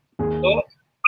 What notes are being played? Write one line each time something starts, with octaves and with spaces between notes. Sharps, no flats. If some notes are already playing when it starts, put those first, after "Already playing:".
D#2 G#4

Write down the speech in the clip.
so,